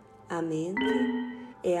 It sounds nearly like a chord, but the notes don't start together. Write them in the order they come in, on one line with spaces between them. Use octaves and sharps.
C4 G#4 A4 B3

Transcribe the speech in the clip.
a mente é